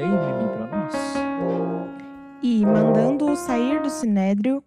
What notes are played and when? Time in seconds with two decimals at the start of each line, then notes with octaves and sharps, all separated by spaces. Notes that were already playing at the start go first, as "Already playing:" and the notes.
Already playing: F4
0.09 C2 C3 G3
0.72 D#4
0.94 C#4
1.15 C#4
1.36 C2 A#2 F3
2.63 C2 C3 D#3 A#3 D#4
3.27 F4
3.49 D#4
3.70 D#4